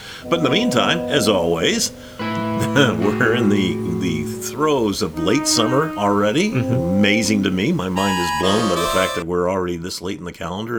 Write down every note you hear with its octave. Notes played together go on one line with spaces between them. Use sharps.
F2 B3 D#5
A2 E4 B4
F#4 G#4
D#4
C4
G#5 A#5 B5
F3 C#5 D#5
C5 D5 E5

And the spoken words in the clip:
But in the meantime, as always, we're in the the throes of late summer already. Amazing to me. My mind is blown by the fact that we're already this late in the calendar